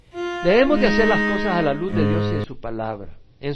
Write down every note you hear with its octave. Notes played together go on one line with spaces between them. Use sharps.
F4
G#3 D#4
G#2